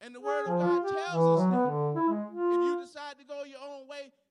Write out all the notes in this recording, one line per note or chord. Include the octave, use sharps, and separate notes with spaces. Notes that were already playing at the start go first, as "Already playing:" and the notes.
G#4
F3
F4
G4
E3
F#3
B3
D3
E4
G#3
F4